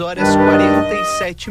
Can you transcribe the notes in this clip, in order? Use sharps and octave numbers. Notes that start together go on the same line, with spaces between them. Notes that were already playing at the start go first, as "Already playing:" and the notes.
G2 D#3 G3 D4 B4
B4
D#5